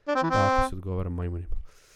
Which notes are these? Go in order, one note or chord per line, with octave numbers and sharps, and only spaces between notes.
D4
C4
E3
C4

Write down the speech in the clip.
Tako se odgovara majmunima.